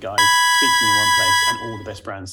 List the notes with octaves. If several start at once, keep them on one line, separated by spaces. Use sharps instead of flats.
B5 G#6